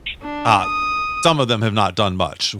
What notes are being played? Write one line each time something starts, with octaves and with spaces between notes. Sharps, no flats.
D4
D#6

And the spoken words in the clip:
Uh, some of them have not done much.